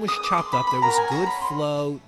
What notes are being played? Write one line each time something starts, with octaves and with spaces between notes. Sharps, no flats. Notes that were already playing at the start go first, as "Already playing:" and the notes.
Already playing: G#4
D#6
D6
C6
B5
B5
F#4 A#4 C#5 A#5
G#5
A#5
B5
C6